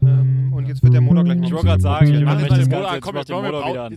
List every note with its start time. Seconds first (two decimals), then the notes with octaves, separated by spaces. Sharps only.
0.02 C3
0.83 B2
1.10 F3
1.63 F#2
2.01 D3
2.50 C3